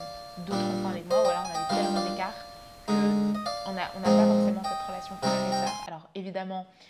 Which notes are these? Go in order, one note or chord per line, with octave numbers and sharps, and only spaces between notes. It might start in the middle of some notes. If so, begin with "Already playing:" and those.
Already playing: D5 F5
A#2 G3 D4
C5 D#5
D#5 G5
G#5
D#5 G5
D#3 G3 D4 F4 F5
G5
D5 F5
D3 G#3 D#4
D#5
D5 F5
A#2 F3 G#3 C4 D#4
D#5 G5
C3 G3 C4 D#4 G5 A#5
G5 A#5
G#5 C6